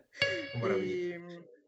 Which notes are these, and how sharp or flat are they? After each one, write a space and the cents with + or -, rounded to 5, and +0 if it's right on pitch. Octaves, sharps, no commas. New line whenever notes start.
C#5 +10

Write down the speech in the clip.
Y